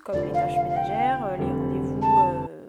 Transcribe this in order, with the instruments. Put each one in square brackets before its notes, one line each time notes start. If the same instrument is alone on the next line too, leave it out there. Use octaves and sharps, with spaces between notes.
[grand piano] F1 F2 D3 F3 [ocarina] D5
[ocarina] F5
F5
F5
G5
[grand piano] F1 F2 D3 G3 C4
[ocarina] A5